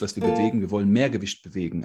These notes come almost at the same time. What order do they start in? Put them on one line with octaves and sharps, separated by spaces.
A#3 A4 F4